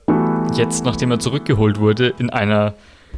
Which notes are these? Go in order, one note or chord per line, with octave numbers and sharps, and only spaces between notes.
E3 G3 A3 B3 F#4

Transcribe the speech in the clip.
jetzt, nachdem er zurückgeholt wurde, in einer